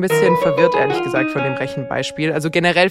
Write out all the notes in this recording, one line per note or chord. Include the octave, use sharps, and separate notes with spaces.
F#2 D#3 A#4
B4
C#5
B4
G#4
F#4
F4
D#4
C#4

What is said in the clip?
bisschen verwirrt, ehrlich gesagt, von dem Rechenbeispiel. Also generell